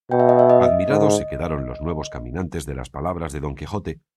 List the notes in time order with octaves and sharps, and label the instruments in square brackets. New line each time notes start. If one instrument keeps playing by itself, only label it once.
[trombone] B2 [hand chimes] G5
[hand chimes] E5
D#5
E5
D#5
[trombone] G#2